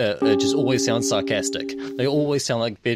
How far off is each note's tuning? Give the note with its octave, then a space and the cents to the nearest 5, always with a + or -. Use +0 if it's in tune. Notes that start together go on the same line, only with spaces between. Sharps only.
C#4 +0 G4 +20